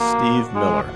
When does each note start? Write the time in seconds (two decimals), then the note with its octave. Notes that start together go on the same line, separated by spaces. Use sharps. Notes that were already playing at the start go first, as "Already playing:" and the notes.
Already playing: A#3
0.55 G#3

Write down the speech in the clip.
Steve Miller.